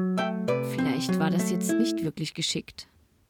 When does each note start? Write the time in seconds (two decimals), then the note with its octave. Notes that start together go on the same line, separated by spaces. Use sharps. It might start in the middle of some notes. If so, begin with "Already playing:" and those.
Already playing: F#3
0.18 A3 E5 G5
0.48 C3 B4 D5
0.78 C4
1.09 F#3
1.39 A3
1.69 E4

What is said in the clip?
Vielleicht war das jetzt nicht wirklich geschickt.